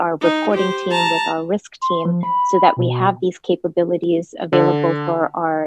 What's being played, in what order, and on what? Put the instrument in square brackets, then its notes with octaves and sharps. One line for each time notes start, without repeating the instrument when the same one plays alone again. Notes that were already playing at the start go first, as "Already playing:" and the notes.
[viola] D#4
G4 C5
A5 A#5
[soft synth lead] C6
F3
B5
B2
[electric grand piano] D3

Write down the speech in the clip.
our reporting team with our risk team so that we have these capabilities available for our